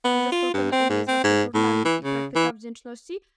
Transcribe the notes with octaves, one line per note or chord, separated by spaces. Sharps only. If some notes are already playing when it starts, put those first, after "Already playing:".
B3
F4
G2
C4
G#2
C4
G#2
A2
E3
C#3
E3